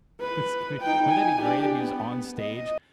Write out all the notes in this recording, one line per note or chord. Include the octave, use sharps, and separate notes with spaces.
B4
D#4 G5
G#5
D4 G4
B3
D#5